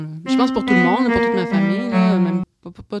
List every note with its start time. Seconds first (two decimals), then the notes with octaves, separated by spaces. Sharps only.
0.26 C4
0.67 B3
1.09 A#3
1.51 G3
1.92 F#3